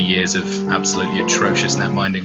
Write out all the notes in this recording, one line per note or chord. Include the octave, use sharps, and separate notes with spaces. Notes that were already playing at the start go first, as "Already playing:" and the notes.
Already playing: G2 D3 G3 A#4
A#3
G3
D3
A3 B5
C6
F3 B4 B5
C5 C6
C#3
C#3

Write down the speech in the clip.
years of absolutely atrocious net minding